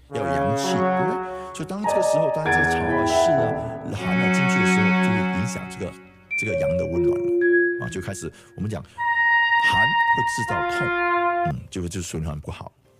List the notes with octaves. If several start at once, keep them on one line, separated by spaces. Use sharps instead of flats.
C#3
F#3
D5 D#5 G#5 A#5
E2 F#5 G#6 A6 D7
E4 G5 B5
E5 F#5
D#1
F#3 C#4 F#4
D7
C#5
F4
G#6
A#5
F4